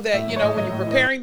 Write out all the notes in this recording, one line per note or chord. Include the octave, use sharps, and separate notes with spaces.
A2 E5
F#3
C#5
A2 D#5
F#3 D#5
A2
E3 D#5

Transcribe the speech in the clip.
that, you know, when you're preparing